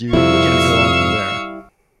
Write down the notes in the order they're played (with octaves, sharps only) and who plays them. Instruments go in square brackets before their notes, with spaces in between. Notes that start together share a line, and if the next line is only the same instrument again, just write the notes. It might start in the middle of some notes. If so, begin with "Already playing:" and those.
[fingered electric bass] F2 C3 [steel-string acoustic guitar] G3 E4 [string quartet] F5 C#6 E6